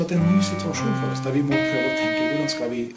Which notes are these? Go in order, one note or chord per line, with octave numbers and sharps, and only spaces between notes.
G2
C3
D#4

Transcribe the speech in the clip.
at det er en ny situasjon for oss, der vi må prøve å tenke hvordan skal vi